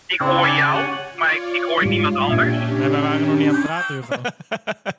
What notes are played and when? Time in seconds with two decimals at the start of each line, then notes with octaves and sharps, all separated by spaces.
0.20 C#3 C4 D4 E4
0.42 D5 G#5 A5
0.74 G4 C#5 F#5 G#5
1.11 F4 C#5 D5
1.82 G#2 G3 F4
2.29 A#2 C#4 D4 G4 E5 G#6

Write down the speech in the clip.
Ik hoor jou, maar ik, ik hoor niemand anders. Nee, wij waren nog niet aan het praten, Hugo.